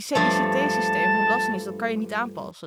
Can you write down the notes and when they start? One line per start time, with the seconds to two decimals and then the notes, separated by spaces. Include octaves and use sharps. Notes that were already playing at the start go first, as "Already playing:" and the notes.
0.15 G2 F3 A3 A5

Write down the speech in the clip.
ICT-systeem van de Belastingdienst, dat kan je niet aanpassen.